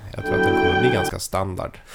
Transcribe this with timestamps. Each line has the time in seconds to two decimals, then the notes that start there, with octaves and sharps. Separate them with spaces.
0.21 D3 F#3 B3 E4 G5
0.78 D3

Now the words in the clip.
Jag tror att den kommer bli ganska standard.